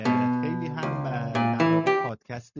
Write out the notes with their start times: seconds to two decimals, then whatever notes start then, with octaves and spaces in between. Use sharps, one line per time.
0.05 B2
0.83 C#2
1.35 A#2
1.60 E3
1.87 G4